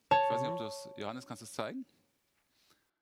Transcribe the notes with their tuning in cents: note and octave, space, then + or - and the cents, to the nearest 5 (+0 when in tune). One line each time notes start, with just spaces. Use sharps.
C#5 +0 A5 +0